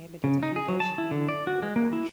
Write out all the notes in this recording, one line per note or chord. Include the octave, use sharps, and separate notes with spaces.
C#3
D#4
G#4
F#3
A5
E4
D3
D5
F#4
G#3
A#3
E4